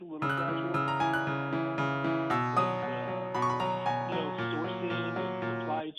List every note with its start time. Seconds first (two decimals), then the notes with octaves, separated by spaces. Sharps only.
0.22 C#3 E6
0.30 F#6
0.37 E6
0.48 E3
0.74 C#3 E6
0.88 A#5
1.00 E3 G#5
1.13 F#6
1.27 C#3
1.53 E3
1.78 C#3
2.04 E3
2.30 B2 E6
2.56 F#3 D#6
2.83 B2
3.08 F#3
3.34 B2 B5
3.42 C#6
3.50 B5
3.60 F#3 A#5
3.86 B2 G#5
4.12 F#3
4.38 A#2
4.64 F#3
4.90 A#2
5.16 F#3
5.42 A#2